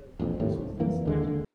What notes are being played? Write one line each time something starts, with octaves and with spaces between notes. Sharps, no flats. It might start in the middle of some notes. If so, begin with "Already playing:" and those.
E1 A#1 F2
G#1 D#2 A2
C2
F2 E3 A#3
D#2 D3 G#3
D3